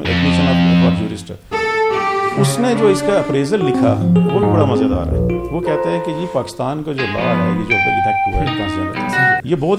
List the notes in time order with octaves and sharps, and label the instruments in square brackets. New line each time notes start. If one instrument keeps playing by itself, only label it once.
[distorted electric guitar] F2
[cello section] A4
G4
C#3
D4
[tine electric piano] F#4
C4
G#2
F3
G#4
G#4
G#2
G#4
C4
D#2
A#1
F4
[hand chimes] F4 A4 C5 A#5
[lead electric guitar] G#3 G#4
F3 B3
G5
D#4
B1 G3
F#4